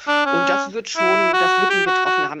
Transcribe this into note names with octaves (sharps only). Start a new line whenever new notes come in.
D4
C#4
E4
F#4
G4
F#4
F#4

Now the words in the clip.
Und das wird schon, das wird ihn getroffen haben.